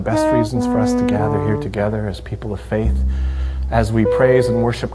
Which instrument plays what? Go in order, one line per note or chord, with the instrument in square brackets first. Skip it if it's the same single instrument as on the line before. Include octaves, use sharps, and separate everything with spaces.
[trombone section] D#4
B3
D3
[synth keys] C2
B4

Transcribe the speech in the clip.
best reasons for us to gather here together as people of faith, as we praise and worship